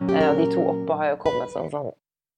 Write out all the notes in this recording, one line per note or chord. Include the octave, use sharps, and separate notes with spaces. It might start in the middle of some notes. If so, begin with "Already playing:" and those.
Already playing: A#2 F#3 C#4
G4
A#4
B4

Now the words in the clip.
Eh, Og de to oppe har jo kommet sånn sånn